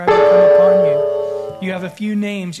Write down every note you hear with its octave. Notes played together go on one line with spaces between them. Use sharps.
A2 G#4 A4 D5